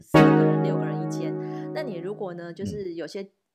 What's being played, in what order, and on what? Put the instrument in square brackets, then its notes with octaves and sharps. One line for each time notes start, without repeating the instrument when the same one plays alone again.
[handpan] D#3 G#3 [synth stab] C#4 D#4 F#4